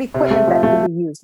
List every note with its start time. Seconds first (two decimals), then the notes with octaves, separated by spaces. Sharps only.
0.14 C3
0.31 A3
0.47 F3
0.63 A3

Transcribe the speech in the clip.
equipment that can be used.